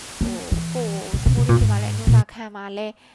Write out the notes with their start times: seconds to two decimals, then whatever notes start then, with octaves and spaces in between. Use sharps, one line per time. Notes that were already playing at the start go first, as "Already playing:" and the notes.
0.21 A#3
0.51 E3
1.13 C#3
1.26 C3
1.37 C3
1.49 A#2
1.61 G#2
2.07 A#2